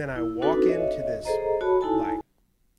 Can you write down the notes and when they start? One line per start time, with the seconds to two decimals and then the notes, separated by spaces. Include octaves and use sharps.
0.16 E4
0.41 C4 D4 D#4 F#4 A4 B4
0.68 C#5 D#5 E5
1.25 G#4 A4 C5 D#5 A#5
1.61 F#4 C#5 A5 B5
1.81 D#4 E4 A4 G#5 A5